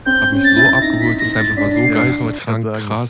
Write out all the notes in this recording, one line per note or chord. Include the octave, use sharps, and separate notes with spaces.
C4 G6
C#4
A6
E4
A6
D#4 A#6
B6
A#6
A6
D4 B6
C7
C7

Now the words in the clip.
habe mich so abgeholt. Das Sample war so ja, geisteskrank, sagen, krass.